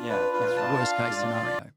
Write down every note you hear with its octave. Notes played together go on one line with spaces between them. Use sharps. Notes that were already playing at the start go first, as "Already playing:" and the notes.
Already playing: D4 F4
B4
D4 F4 B4
A5
F5
D5
D5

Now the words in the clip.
Yeah, You that's know, right. Worst case Put it on- scenario.